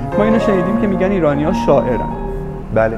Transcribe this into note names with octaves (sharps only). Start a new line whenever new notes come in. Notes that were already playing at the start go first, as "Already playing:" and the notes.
Already playing: C#3
F3 C5
C#5
D#5
A#2 C#5
F3
A#2 G#5
G#5
A#5
F#3 A#5
A#5
C3 G#5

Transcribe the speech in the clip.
ما اینو شنیدیم که میگن ایرانی ها شاعرن. بله.